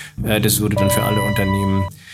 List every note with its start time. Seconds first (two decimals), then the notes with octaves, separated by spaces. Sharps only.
0.18 B1 G#2
0.77 D5 B5